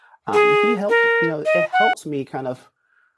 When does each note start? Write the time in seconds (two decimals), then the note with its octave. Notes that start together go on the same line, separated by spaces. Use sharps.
0.33 G#4
0.89 A#4
1.45 D#5
1.73 F#5